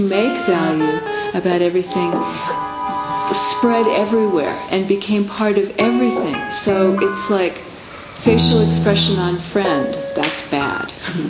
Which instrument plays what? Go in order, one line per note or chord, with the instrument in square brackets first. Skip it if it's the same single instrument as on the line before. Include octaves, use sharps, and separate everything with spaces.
[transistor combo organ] F4
F#3
A4
G#4
[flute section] D4 G#4 G5 B5
[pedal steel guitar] F#4 F#5
G#4 G#5
G3 E4
C6 D6 D#6 F#6
[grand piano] E2
C#5
F6